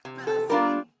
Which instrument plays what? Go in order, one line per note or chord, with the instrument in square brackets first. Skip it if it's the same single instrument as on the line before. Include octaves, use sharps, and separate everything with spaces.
[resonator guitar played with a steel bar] C3
A4
G3 D4 F4 A#4